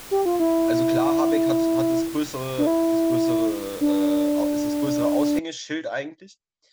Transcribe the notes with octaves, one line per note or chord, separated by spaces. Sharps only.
G4
F4
E4
D4
E4
D4